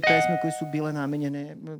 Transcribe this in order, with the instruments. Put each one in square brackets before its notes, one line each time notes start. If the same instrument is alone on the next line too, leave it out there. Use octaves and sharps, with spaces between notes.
[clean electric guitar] D#5 F#5